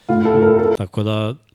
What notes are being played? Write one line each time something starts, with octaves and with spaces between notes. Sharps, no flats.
A2 F4
A4
A2
A#4
A4